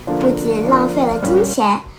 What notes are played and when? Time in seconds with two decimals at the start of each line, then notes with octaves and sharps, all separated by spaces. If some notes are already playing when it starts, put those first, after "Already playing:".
0.07 D3 F3 A#3 D4 F4
0.64 F3 A#3 D4 F4
1.23 A#2 G3 C#4